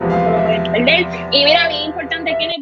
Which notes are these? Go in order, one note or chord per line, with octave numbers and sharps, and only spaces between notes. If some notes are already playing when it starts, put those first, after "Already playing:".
Already playing: E2 C3 F3 G#3 B3
F5
E5
F5
E5